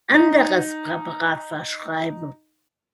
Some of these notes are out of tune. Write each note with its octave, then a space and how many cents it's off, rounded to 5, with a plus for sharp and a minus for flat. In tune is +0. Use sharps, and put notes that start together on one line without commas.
D#4 -5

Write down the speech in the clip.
anderes Präparat verschreibe.